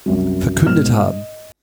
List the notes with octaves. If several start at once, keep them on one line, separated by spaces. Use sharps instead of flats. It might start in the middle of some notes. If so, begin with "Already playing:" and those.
C2 F#2 F#3
G#2 B2 A#3 F6 E7
D#5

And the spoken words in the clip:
verkündet haben,